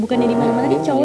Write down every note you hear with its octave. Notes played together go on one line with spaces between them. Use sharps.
G2 C3 D#3 F#3 A#4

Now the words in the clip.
bukannya di mana mana nih cowok